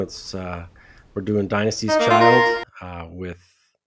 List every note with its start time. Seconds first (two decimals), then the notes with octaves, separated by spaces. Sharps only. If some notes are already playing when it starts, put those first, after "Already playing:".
1.89 D#4
1.99 A#3
2.10 F4
2.21 A#4